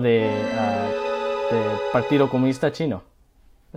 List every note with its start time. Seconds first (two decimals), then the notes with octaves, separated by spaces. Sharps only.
0.18 A#3 C4 A4 C#5 G6 B6
0.74 G#4 B4 D#6